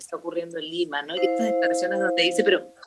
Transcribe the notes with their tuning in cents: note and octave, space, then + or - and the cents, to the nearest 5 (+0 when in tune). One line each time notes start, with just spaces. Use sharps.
E4 +0 C5 +0 F5 +10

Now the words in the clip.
está ocurriendo en Lima, ¿no? Y estas declaraciones donde dice, pero